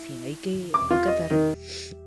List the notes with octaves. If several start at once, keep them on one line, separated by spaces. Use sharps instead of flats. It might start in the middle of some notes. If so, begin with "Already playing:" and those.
D6
F4
D#5
D#3